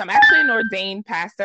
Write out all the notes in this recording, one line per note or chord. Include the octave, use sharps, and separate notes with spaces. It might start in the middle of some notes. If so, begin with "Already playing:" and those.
G#5
A6
G6